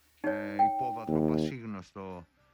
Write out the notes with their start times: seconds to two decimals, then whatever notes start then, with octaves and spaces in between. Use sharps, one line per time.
0.24 D#4 C#5
0.59 G5
1.08 D#2